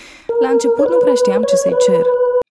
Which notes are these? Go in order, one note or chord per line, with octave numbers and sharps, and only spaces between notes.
A#4
C#5
B4
C#5
B4